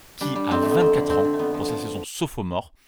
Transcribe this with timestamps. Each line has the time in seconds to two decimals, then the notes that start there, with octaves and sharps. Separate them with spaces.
0.21 G3 D4
0.35 G3
0.51 F2 C4
0.62 F2 A3
0.71 B3
0.80 F2 C4
0.95 D3
1.09 F2 C4
1.25 D3
1.34 A3
1.39 F2 B3
1.54 F3
1.68 F3